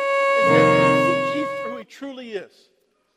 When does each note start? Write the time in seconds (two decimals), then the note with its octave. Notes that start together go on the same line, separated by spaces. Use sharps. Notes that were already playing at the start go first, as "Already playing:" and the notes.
Already playing: C#5
0.45 F2 C3 D#3 A#3